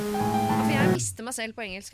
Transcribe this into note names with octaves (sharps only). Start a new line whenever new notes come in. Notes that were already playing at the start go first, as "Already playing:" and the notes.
Already playing: G#3
G5
A2 G#5
G5
A2 A5
F#3